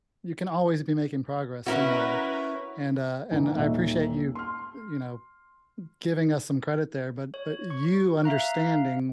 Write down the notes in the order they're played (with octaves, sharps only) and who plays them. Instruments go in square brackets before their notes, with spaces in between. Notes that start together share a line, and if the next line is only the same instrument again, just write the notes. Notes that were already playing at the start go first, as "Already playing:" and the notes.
[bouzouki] C#4 E4 F#4 [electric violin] A#4 B4
[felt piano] D#3 E3
D#1 A#2 D#3 D#4 F#4 E5
C6 F6
[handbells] C#5
C#6
E5 F5 A#5 F#6
F5